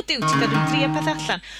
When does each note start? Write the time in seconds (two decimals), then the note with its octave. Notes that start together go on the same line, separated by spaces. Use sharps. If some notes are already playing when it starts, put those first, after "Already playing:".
0.22 D#3
0.33 C#3
0.43 G3
0.54 D#3